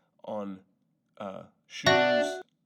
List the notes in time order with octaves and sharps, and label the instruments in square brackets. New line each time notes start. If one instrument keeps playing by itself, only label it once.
[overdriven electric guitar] D4 [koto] F#4 [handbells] E5